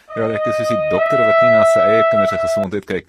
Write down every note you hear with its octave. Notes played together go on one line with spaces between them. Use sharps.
D#5
E5
E5